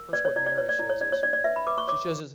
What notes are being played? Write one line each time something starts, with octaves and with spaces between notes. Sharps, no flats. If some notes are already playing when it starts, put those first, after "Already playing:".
Already playing: A#4
B4 D5
C#5
E4 D5
D5
B4 C#5
D5
E4 D5
C#5
D4 D5
C#5
D4 D5
D5
B4 E5
B5
B4 D6
C#6
C#5 D6